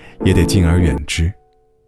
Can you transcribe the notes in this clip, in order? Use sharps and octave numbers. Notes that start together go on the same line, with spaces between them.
F2 C#3 E3 A3
C#3 E3 A3